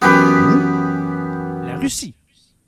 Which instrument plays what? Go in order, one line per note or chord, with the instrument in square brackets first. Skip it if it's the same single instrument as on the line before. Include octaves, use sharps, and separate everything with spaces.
[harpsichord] F#2 E3 F#4 [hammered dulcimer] B3 G4 B4